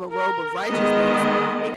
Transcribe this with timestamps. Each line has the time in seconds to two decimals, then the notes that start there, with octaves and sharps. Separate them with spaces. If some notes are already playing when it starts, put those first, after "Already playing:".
0.12 A#4
0.68 D#3 G#3 B3 D#5